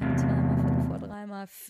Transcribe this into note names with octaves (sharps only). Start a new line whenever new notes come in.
E2 C3